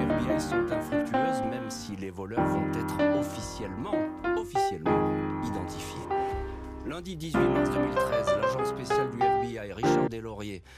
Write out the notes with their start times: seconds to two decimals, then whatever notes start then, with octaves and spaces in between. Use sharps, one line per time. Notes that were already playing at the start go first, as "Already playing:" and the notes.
Already playing: D#2 D3 G3
0.10 D#4
0.30 D#4
0.52 F4
0.72 D#4
0.92 D4
1.14 C4
2.37 F2 D#3 G3
2.99 D4
3.93 D#4
4.24 F4
4.55 G4
4.86 F2 D#3 G#3 G#4
6.11 G4
7.34 C2 C3 F3 F4
7.56 D4
7.76 D4
7.96 C5
8.12 D5
8.27 D5
8.43 C5
8.59 G#4
8.90 G#4
9.21 G4
9.83 D3 F3 A#3 G4